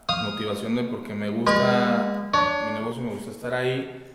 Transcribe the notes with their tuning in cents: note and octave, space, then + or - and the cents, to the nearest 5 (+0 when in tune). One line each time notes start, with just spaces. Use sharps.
F5 +0 D#6 +0
G#3 -35 B4 -45
D4 +0 C#5 +25